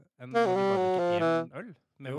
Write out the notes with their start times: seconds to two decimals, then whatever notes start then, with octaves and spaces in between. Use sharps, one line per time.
0.34 A#3
0.46 F#3
0.56 G3
0.77 F#3
0.99 F3
1.20 E3